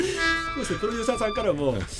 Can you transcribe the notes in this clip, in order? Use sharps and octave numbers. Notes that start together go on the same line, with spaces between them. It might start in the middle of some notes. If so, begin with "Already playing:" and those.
E4 D6
E6
D6
D6
E6
D6